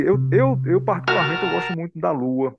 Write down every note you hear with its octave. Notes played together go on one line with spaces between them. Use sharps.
C3
F#4 A#4 A5 A#5 F6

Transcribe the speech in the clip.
Eu, eu, eu particularmente eu gosto muito da lua.